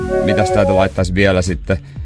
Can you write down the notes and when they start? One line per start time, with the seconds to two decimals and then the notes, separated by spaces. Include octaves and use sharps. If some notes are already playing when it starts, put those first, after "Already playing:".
Already playing: F#4
0.10 C#5 D#5
0.27 D#5
0.36 F#5
0.49 C#5
0.63 G#5